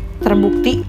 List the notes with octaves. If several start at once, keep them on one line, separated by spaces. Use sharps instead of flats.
F4
D4
F4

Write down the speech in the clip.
terbukti